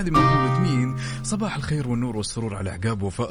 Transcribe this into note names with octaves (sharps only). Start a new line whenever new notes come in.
C3 A3 D#4 G4 F5 D6